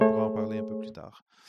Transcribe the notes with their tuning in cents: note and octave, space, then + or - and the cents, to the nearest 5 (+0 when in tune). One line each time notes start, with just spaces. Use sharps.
A3 +0 G#4 +0 C#5 -35